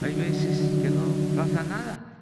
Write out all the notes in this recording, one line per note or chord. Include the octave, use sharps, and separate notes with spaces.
D3 D#3 F#3